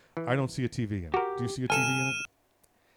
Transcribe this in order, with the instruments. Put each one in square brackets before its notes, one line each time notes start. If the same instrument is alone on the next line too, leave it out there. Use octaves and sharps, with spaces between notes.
[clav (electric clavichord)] E3
[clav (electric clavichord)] F#4 A#4 [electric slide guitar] G4
[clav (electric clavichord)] G1 A4 [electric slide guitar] G#5 [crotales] F6 D#7 E7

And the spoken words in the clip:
I don't see a TV in it. Do you see a TV in it?